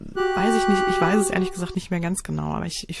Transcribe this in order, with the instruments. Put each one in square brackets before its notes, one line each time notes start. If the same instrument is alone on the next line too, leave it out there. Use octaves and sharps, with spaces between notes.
[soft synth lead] F#4 [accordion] G4 F#6